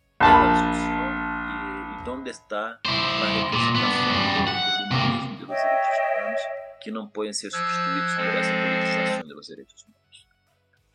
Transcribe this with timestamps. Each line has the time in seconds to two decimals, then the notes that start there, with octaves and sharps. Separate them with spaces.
0.20 A#1 A5 B5
2.85 E4 C5
3.53 A#2
3.75 B3 D4
4.12 F#2 G3
4.47 F#5
4.91 C3 A#3
5.48 C#5 D#5 E5 G5
7.53 F3 E6 F#6 G#6
8.17 F3 G#3 C4 A4 C5